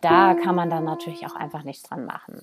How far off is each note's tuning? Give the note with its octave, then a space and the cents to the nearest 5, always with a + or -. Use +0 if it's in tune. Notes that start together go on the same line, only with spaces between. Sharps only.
F4 -40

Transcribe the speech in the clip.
Da kann man dann natürlich auch einfach nichts dran machen.